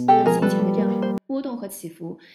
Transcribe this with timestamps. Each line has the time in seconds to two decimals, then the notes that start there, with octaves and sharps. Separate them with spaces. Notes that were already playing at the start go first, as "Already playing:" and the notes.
Already playing: B2
0.08 G#3 G4 A4
0.26 F3 G#4 A#4
0.42 G3 A4 B4
0.59 G3
0.77 A#3
1.02 C5